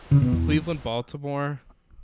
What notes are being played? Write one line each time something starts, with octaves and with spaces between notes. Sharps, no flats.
C#3
B2
E2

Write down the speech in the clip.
Cleveland, Baltimore,